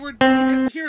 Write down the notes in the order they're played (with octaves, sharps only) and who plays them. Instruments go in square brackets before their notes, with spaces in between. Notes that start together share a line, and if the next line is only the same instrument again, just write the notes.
[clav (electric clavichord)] C4